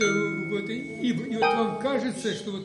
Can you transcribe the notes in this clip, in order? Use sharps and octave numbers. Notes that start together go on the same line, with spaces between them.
D#3 E4 F6 C#7
A4 A#4 G5 G#5 D#6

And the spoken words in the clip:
э, вот, и, и вот вам кажется, что вот